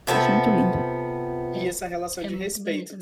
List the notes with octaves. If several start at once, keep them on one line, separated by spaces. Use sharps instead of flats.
C3 F3 B3 A4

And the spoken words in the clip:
Acho muito lindo. E essa relação é de respeito bonito, né?